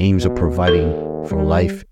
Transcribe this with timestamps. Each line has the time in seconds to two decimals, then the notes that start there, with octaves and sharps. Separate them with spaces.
0.18 B2
0.67 D#2 A4
1.31 G3